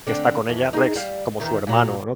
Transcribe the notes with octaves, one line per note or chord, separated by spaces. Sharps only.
D3 C4 D4
F2 E3
D#4 G#4
G3 F5
E2 D#3
A#2 F#3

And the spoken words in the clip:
que está con ella, Rex como su hermano, ¿no?